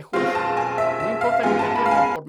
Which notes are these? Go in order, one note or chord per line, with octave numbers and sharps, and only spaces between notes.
B1 B2 G#3 C4 F4 F5
A5
G#5
E5
E5
F5
G#2 G#3 B3 F4 G#5
A5
B5
F5
G#5